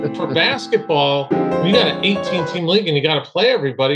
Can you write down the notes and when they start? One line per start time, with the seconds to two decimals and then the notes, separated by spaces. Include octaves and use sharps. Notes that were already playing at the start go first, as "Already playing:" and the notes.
Already playing: E3 A3 C4
1.31 D3 F3 G#3 C4 G4
1.51 C5
1.73 C#5
2.15 C#5
2.26 C5
2.38 B4